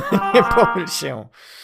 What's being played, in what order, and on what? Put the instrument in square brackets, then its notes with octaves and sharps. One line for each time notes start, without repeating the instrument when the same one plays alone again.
[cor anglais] G3
G4
F3
A#3